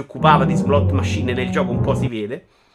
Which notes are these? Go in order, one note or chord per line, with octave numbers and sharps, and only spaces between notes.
D#2 D#3 E3 F#3 G3
F#1 C#2 G#2
F#3
B1 F2 A#2 C#3 G#3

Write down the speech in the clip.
occupava di slot machine nel gioco, un po' si vede.